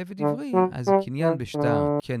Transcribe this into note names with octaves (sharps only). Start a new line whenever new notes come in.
D3
F#3
G3
E3
D3